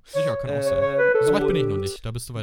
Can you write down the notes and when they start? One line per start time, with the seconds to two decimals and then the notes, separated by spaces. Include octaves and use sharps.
0.15 C#5
0.65 C#5
0.81 C#5
0.98 B4
1.14 A4
1.40 G4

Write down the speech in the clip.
Sicher, kann auch sein. Ähm, so weit bin ich noch nicht, da bist du weiter.